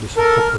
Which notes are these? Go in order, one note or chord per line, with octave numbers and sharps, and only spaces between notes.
A4 A#4